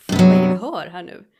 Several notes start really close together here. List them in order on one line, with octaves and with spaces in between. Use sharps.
G2 C3 B3 F#3